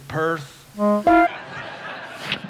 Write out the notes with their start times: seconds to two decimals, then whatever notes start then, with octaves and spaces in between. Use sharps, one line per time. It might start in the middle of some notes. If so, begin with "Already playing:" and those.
0.77 G#3
1.07 E4 F5